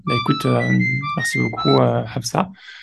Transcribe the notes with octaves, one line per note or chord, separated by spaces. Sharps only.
D6
E6
D6
B6
C7
D6
A#6
C7
E6